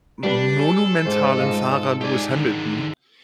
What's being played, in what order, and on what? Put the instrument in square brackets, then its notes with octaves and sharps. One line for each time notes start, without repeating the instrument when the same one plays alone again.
[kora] G3 G4 B4 [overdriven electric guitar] D4
[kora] C#4 [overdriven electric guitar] A4
[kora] G#2 C5
G#2 F4 D#5
[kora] G#2 D5 [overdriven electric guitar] G4 G#5
[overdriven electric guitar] D3 D#3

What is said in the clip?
monumentalen Fahrer Lewis Hamilton